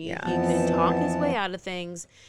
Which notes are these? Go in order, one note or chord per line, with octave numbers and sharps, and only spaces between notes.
F2 E3 F3 B3 A5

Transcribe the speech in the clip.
Yeah, he could smart. talk his way out of things.